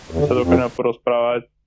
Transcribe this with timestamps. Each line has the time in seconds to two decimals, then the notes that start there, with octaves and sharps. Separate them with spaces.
0.11 E2
0.18 D3
0.26 G2
0.33 G#2
0.41 F2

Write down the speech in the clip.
že sa dokážeme porozprávať